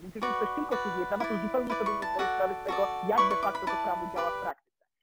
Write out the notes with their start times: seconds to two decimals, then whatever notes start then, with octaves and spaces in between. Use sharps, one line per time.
0.22 F#4 B4 D5 C#6
0.71 F#4 B4 D5
1.20 E4 B4 D5
1.70 E4 B4 D5
1.86 C#6
2.02 A5
2.19 F#4 A4 D5 F#5
2.68 F#4 A4 D5
3.18 E4 B4 D5 C#6
3.31 C#6
3.43 D6
3.55 B5
3.67 E4 B4 D5 A5
4.16 G4 B4 D5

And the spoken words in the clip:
Więc jeżeli ktoś tylko studiuje prawa, to zupełnie sobie nie zdaje sprawy z tego, jak de facto to prawo działa w praktyce.